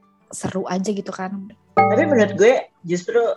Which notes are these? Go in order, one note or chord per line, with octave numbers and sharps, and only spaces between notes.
A2 G3 A4 D5 G5